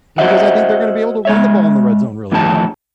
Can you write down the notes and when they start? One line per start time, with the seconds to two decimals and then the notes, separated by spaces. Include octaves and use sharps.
0.18 F#4 C5 D#5 E5 F#5
1.25 G#3 C#5 E5
2.32 F2 A2 D3 D#3 G#5 A5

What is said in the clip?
and because I think they're going to be able to run the ball in the red zone really well.